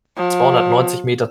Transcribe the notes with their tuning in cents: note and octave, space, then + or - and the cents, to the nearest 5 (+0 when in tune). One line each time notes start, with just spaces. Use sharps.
F3 +35